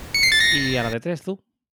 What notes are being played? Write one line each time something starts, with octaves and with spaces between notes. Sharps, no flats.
C#7
C7
A6
A#6